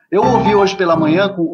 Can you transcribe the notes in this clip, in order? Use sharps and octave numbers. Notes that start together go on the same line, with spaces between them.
C2 C3 A3 A5
G5
A5
G5
E2 C3 G3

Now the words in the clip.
Eu ouvi hoje pela manhã,